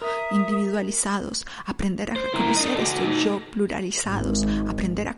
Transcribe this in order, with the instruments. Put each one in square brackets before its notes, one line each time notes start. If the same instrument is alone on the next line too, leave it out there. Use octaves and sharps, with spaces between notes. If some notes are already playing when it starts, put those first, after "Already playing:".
[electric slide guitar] A#4 [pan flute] E5 [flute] D#6
[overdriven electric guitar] C5
E4 A#4
D4 D#5
F#4 A4
A3 D#4
[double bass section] G#1 G#2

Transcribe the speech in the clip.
individualizados, aprender a reconocer estos yo pluralizados, aprender a